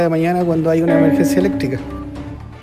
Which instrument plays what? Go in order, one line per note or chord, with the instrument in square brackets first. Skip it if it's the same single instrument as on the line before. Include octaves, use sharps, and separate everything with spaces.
[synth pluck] C#4 D4